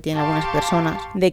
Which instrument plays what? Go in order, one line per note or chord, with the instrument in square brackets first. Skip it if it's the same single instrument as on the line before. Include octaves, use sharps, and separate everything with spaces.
[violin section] G4 F5 A5 C6 C#6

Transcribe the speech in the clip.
tienen algunas personas, de